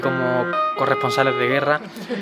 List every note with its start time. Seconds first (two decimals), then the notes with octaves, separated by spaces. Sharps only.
0.02 F3
0.53 D#5
0.76 G#4
1.50 D5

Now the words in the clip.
como corresponsales de guerra,